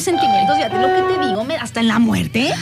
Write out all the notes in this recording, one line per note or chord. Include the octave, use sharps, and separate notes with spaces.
G5
F#4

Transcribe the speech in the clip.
sentimientos, fíjate lo que te digo, me- hasta en la muerte.